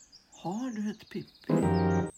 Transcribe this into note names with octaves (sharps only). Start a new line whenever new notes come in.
D#3 E3 G3 G#3 B3 C4
F#2 D#3 F3 G4 A#4